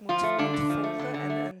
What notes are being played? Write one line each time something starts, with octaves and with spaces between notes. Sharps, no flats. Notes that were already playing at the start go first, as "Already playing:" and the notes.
F3 F4
A3
D3 D4
D3
F3
A3
D3
D3
A3